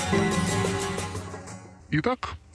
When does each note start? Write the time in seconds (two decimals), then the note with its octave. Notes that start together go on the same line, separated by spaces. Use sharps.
0.12 G#1 E3 G#3 G4 C6 B6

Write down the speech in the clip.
Итак,